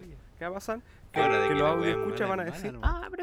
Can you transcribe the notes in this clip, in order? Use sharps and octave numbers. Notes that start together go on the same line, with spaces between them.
G4 A4 G5